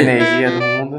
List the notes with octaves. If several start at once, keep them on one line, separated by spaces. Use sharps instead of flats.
E4
F3
D5